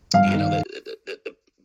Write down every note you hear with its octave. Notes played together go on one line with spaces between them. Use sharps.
G2 F5
D#3